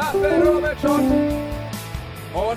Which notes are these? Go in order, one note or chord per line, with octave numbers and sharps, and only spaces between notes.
G4
E4
F4
D4
C4
D4